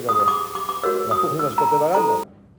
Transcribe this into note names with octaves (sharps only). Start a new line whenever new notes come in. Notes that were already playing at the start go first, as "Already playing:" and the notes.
Already playing: G#4
D#6
D#6
D6
D6
D6
F#4 A#4 C#5 E6
D#6
E6
A#5
E4 A4 C5 A#5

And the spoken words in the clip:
גבוה. זה הפוך ממה שכותב הרמב"ם,